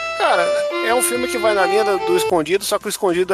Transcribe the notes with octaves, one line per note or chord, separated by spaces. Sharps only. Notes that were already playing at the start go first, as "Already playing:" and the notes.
Already playing: E5
D5
F4
G4
A4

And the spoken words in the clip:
Cara, é um filme que vai na linha do, do Escondido, só que o Escondido